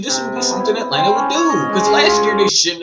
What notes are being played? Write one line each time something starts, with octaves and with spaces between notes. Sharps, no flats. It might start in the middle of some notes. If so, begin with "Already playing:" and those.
C3
B3
E4
C4
C#4
C#5
D#5
G#3
C#4
F4
C#5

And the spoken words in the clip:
this would be something Atlanta would do because last year they shouldn't